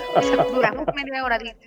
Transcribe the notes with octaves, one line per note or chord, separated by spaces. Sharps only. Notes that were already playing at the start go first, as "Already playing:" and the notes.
Already playing: B4
C#4 G#4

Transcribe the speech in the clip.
O sea, duramos media hora,